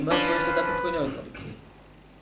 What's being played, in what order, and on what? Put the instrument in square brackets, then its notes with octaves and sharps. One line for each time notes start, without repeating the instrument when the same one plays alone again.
[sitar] F3 C#4 D4 [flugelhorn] B4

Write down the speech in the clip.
mrtvo je isto tako kako njoj dolikuje.